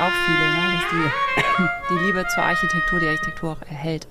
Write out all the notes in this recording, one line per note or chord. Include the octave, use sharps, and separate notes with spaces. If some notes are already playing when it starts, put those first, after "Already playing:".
Already playing: F4
G#4
A#4
C#5
C5
C#5
F5
C#5
D#5
F5
D#5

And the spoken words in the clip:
auch viele, ne? dass die, die Liebe zur Architektur die Architektur auch erhält